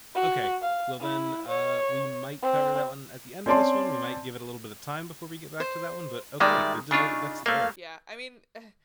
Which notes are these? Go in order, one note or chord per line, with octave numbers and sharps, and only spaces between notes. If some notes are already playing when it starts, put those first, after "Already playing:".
F#4
F5
E4
C#5
C4
C4 C#4 D5 A5 C6
C5
D#3 G3 G#3 D5 E5 G5
C#3 D4 D#4 F4 C#6
A3 A#3 F5